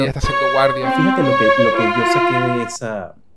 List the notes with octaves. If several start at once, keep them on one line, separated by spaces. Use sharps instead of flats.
C#5
C4
C#5
F4